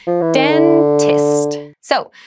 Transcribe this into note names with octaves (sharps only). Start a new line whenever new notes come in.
F3
E3
D#3
D3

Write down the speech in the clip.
dentist, So,